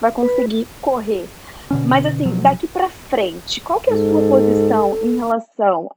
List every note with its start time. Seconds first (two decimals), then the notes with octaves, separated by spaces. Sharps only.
0.23 B4
1.71 B2 D3 C#4
2.25 B2 F3 F#3
3.90 G#2 A4